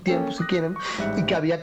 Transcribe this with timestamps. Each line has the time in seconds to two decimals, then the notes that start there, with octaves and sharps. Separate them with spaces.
0.08 A#3 C#4 A4 G5
0.38 D6 D#6 F#6 A#6
0.76 C#6 G6
0.98 A1 G#2 G3 E5 F#6 C#7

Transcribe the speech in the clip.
tiempo, si quieren, y que había